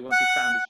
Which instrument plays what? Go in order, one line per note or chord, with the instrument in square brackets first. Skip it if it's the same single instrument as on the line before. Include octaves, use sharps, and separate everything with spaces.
[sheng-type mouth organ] F#5